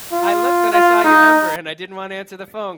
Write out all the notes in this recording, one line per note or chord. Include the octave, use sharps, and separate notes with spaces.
F4
F4
D#4